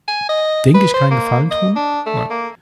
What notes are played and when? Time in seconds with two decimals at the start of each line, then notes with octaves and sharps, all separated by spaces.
0.08 G#5
0.29 D#5
0.74 B4
0.94 C5
1.11 A#3
1.51 D#5
1.76 D4
2.06 A3
2.30 A#3